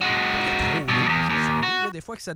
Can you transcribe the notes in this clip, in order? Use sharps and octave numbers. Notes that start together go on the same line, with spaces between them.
G#3 F#4
G2 B2
E2 G#2
D#2
F#4